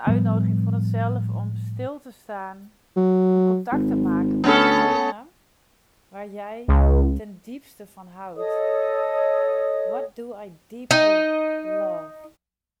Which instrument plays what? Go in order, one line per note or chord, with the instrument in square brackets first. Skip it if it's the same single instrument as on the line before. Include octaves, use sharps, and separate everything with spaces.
[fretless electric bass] A2 F3 G3 B3
[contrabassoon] F#3
G#1
[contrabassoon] D2 [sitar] B3 C#4 A4
[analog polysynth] C#2
[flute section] A4 C#5 D#5 D#6
[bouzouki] D#4 D#5